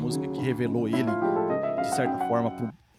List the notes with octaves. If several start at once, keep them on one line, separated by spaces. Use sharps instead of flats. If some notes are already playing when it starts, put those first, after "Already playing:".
Already playing: D#2
C#3 F#3
D2
C#3 F3 G#3
A2 E4
F4
F3 G#3 G4
A4
C#2 D#5
E5
C#3 F#3 F5
F#5
F#2 G5
F#5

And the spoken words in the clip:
música que revelou ele de certa forma pro